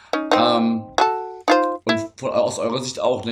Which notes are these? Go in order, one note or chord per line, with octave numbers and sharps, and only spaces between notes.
C#4 D#4
C4 D#4
F#4 G#4 A4
D#4 F4 C5
E4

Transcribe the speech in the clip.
Ähm, und von, aus eurer Sicht auch, ne?